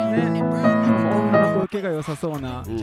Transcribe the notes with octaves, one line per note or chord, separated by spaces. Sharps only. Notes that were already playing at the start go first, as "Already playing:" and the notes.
Already playing: A2 E5
E3
B3
A2 D#5
A2
G#3
E3 D#5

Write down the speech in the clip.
ね、まあ女の子受けが良さそうな、うん。